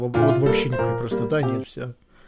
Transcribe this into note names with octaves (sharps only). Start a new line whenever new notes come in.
A#2 F4
E4
F4
G3 A#3 A4
C5
A#2 A#4
G3 A#3
C3 G4